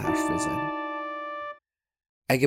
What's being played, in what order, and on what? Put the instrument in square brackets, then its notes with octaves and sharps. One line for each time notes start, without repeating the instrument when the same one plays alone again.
[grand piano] D#4 E4 F#4 [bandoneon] D5 [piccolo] A5